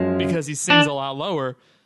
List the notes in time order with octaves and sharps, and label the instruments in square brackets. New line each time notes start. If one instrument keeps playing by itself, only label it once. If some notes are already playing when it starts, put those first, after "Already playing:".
Already playing: [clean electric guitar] F#2 F3 G#3
D4